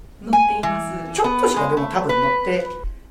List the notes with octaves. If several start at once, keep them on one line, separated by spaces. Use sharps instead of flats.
G#5
E3
B3
G#3
A3
B4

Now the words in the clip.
載っています、ちょっとしかでも多分載って